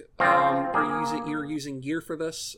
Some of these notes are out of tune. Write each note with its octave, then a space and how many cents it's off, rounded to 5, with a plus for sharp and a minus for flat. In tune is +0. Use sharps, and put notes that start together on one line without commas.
F3 -20 C4 +0 F5 +0
A#3 +10 G#4 +0 A#5 +40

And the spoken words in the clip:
Um, are you using? You're using gear for this.